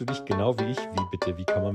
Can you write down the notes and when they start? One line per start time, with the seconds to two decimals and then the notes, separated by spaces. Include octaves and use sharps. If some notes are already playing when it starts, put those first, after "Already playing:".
0.08 C#3
0.31 A3
0.58 G3
0.77 A3
0.97 B5
1.22 D5
1.48 G#3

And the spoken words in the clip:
du dich genau wie ich, wie bitte, wie kann man